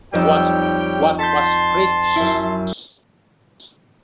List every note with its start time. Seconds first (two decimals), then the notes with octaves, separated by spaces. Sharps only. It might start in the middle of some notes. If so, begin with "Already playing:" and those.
0.14 F2 G3 D#4 C#5 G5 E6
1.20 A5 C6 G6 B6
2.16 F#2 E4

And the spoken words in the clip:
was what was preached